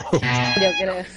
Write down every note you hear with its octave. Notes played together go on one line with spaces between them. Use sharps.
B2
G#5